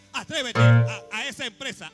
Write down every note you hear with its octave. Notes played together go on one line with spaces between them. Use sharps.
A#2